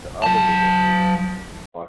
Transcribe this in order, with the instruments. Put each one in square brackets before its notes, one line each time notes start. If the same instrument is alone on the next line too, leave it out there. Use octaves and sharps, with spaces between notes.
[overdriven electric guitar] F#3 A5